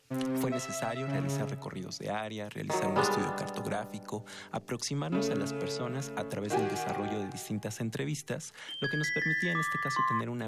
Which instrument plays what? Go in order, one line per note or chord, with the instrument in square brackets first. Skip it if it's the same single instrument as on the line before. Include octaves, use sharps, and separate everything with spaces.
[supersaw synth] C3
E5
C#3
[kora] D#3 F#3
G3 G#3 B3 D4
[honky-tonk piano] C#3 A3
D#3 F#4 G4 G#5
[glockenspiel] G7
G#6
B6
A6
D6
C6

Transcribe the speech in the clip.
Fue necesario realizar recorridos de área, realizar un estudio cartográfico, aproximarnos a las personas a través del desarrollo de distintas entrevistas, lo que nos permitía en este caso tener una